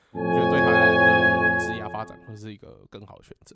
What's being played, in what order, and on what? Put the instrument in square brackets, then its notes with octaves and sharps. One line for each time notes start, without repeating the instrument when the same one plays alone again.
[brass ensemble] F2 A2 C#5 G#5